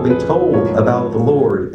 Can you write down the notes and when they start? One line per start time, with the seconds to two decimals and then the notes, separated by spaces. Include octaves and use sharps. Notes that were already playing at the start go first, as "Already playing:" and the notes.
Already playing: F2 C#3 F3 G#4 A4
0.10 B4
0.53 G#2 F3 A#3 C#5